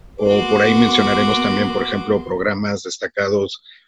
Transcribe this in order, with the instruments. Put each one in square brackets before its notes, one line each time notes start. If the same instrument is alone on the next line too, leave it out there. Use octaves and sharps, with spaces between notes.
[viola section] A#3 B3 C6 [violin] F#4 D6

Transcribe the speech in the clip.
o por ahí mencionaremos también, por ejemplo, programas destacados